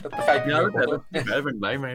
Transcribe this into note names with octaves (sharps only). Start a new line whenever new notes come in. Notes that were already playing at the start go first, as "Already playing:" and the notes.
G#5
D5
F#5
D#5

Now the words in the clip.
Dat begrijp je. Ja, ook, daar ben ik blij mee.